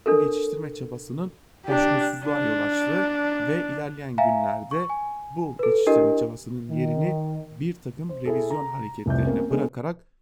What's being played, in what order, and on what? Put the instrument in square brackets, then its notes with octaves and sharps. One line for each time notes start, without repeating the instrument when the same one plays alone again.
[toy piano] D4 A4 A#4
[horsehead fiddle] D4 G4
D4
[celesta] E5 F5 G#5 A#5
C#6
G#5
A4 B4
D4 E4 G4 A#4 D#5
[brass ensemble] D#3
[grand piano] C5
E4 G#4 A4
A#5
F1 C2 F2 G6
A#3 C4 C#4
G#3 A3 B3 D4 G#4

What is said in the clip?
bu geçiştirme çabasının hoşnutsuzluğa yol açtı ve ilerleyen günlerde bu geçiştirme çabasının yerini bir takım revizyon hareketlerine bırakarak